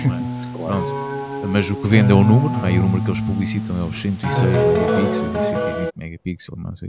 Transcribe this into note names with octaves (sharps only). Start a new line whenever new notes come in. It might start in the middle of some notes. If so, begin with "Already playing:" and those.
Already playing: B2
C#3
B2
A2
C#3
B2
G#3
A3
E3
F#3
G#3
E3